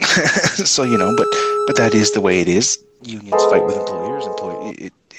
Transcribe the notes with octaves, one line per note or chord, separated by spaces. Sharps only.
G#4 E6
G#3 B3 A4 C5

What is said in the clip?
so you know, but but that is the way it is. Unions fight with employers. Employ, it, it,